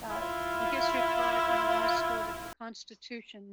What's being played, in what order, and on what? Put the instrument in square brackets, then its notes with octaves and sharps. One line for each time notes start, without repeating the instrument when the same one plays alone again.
[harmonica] E4 F4